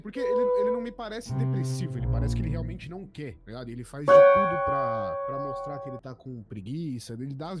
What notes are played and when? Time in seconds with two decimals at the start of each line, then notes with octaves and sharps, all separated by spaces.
0.17 B4
1.28 C3
1.95 A#1
4.08 C#5 F#5 G5